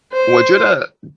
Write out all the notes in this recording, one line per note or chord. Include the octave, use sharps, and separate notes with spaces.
C5